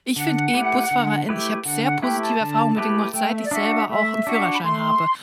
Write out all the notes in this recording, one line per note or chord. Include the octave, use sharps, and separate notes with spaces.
D3 F#5
A3 E4 G4 B4
D3
A3 E4 G4 B4
D3 F#5
F#5
A3 E4 G4 B4 G5
A5
D3
A3 E4 G4 B4
A3 G5
E5
D5
D4 F#4 E5
E5
A3 E5
D4 F#4
B5
A3 C6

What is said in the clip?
Ich finde eh BusfahrerInnen, ich habe sehr positive Erfahrungen mit denen gemacht, seit ich selber auch einen Führerschein habe.